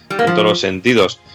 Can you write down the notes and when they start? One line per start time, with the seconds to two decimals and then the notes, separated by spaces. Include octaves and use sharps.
0.10 G3
0.19 A#3
0.27 F3